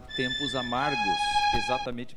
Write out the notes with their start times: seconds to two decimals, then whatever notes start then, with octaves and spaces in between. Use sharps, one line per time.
0.11 A6
0.81 G#5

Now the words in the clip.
tempos amargos, exatamente